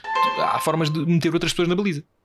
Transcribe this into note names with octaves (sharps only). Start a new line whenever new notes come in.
A5
C5
C5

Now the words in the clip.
há formas de meter outras pessoas na baliza.